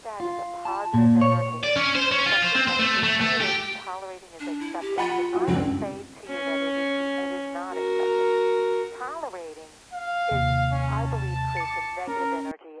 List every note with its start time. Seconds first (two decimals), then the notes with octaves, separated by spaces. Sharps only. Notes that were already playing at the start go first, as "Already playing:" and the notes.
0.20 F4
0.65 A5
0.94 A#2
1.21 C#5
1.64 D5
1.76 C#4
1.95 C5
2.12 C#4
2.26 F4
2.42 C5
2.55 C4
2.68 C5
2.79 A3
3.03 A3
3.21 A3
3.41 G4
4.40 D4
4.60 E4
4.81 G4
4.98 F4 F#5 B5
5.33 E4 F#4
5.48 C#2 G2 C4
6.28 C#4
7.70 F#4 A#4
9.93 F5
10.31 D#2 C3
10.71 C#4
11.04 A5
11.57 D6 C#7
12.07 C#4 A#4